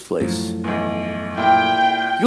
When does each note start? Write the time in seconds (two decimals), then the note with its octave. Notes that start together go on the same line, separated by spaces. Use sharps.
0.20 F#2 A2 F3
0.64 B1 E2
1.37 A#2 E4 G5